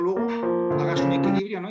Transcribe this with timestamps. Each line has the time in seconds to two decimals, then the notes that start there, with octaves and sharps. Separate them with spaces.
0.16 A#3
0.43 F3
0.70 D2
0.96 C#3
1.24 G3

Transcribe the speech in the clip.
luego hagas un equilibrio, ¿no?